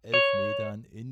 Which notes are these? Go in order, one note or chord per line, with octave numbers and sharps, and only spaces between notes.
C#5